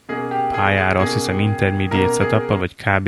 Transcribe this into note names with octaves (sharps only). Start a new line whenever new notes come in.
B2 A#3 C#4 G#4
G4
G#4
G#4
B2 A#3 C#4 G#4
B2 A#3 C#4 A#4
G#4